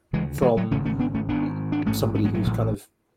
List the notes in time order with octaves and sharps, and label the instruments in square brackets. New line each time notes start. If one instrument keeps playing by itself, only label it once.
[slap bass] D2 C#3 E3 G#3
E3 G#3
F#3 A3
G#1 F#2 C#3 A3 C#4
A3 C#4
B3 D4
A3 C#4
G#1 G#2 B3 D4
D4
A1 G#2 A3 C#4
A3 C#4
G#3 B3
F#3 A3
A1 A2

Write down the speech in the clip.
from somebody who's kind of